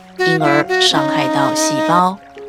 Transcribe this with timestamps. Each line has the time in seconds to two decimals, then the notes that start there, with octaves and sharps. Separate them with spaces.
0.19 F#4
0.43 E4
0.68 F#4
0.94 E4
0.98 D#4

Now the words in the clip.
因而伤害到细胞，